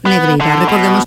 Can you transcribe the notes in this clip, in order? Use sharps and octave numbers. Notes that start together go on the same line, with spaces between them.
B3
D3
B2